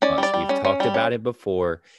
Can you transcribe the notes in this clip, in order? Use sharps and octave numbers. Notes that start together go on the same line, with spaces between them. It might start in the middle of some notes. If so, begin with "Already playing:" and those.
C#4 D5
G3 D5
G3
C#4
C#4
G3
C#4